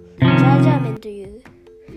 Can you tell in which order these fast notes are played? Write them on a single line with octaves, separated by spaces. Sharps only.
C3 F3 C#4 D#3